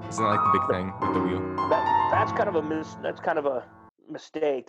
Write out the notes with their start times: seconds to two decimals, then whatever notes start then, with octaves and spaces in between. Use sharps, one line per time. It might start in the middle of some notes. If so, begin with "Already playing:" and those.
Already playing: A2 F3
0.18 C#6
0.32 D#6
0.46 C#6
1.02 F#2 D#3 F#3 C6
1.58 C6
1.72 A5
1.86 A#5
2.00 C6
2.13 A2 C#6
2.19 F3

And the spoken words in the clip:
Isn't that like the big thing with the wheel? That that's kind of a mis- that's kind of a mistake.